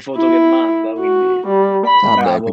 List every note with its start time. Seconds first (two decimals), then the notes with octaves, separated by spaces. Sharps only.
0.16 E4
0.99 F#4
1.47 G3
1.86 B5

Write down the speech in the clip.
foto che manda, quindi ah, bravo